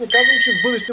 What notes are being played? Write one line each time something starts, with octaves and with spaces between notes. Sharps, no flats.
A#6 B6 G7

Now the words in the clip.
не казвам, че в бъдеще